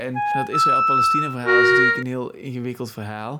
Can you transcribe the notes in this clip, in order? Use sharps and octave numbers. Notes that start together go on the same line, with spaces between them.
G#5
E6
F#4 A#4